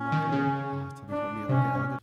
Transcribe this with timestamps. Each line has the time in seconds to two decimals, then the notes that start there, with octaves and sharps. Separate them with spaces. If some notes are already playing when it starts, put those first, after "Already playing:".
Already playing: C#4
0.12 D#3
0.32 C#3
1.10 D4
1.49 C3 C#4